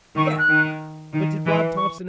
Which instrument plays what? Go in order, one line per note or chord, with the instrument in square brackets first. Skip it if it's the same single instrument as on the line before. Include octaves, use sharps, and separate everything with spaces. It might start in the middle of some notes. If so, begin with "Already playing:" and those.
[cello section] D#3 [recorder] C#6
[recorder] E6
F#6
[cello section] D#3
D#3
E3
[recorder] C#6